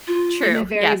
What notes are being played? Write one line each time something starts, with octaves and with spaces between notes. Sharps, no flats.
F4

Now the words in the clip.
True. in the very yes.